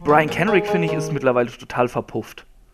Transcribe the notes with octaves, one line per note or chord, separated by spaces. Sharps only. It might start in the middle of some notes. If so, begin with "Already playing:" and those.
Already playing: F3
A#2
A#2
G#3
G#3
D#3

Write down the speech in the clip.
Brian Kenrick, finde ich, ist mittlerweile total verpufft.